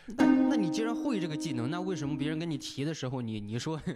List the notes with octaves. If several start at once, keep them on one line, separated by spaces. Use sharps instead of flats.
C4 D#4